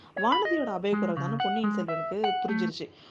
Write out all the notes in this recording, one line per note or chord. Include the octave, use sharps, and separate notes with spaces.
C#5
B5
D#5
G#3
C#3
F#5
G#3
E5
F#5
A3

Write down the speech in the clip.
வானதியோட அபயக்குரல் தானே பொன்னியின் செல்வனுக்கு புரிஞ்சிருச்சு.